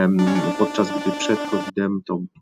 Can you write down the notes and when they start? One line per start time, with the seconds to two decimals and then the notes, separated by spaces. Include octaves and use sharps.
0.19 D4
0.27 C#4
0.36 D4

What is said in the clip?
podczas gdy przed COVID-em to,